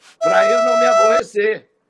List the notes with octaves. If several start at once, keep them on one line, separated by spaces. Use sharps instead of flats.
E5